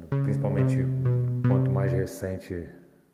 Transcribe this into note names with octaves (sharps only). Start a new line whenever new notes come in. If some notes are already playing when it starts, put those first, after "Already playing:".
C#3
C3
B2
B2
C3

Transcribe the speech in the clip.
principalmente quanto mais recente,